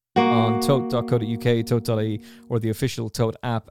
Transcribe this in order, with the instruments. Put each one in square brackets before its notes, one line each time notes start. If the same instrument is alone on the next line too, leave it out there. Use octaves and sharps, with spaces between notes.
[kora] A#3 F#4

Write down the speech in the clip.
on tote.co.uk, tote.ie, or the official Tote app.